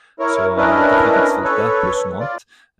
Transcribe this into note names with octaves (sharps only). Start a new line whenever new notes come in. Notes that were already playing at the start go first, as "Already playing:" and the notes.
E4 A#4 C#5
C#4 D4 E4 A#4 B4 D#5
A4 B4 C#5
F4 D5